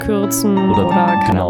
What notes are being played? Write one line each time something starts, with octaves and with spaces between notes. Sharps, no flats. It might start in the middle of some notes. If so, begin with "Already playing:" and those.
Already playing: A#2 C#4
E4
G3 A#5
A#5
G3 A5
A5